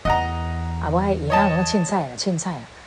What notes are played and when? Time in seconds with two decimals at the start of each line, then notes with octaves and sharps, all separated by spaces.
0.05 E2 D#5 F#5 A#5
1.30 C#5 D#5 A5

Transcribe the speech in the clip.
也不爱饮，那有个欠菜啊，欠菜啊。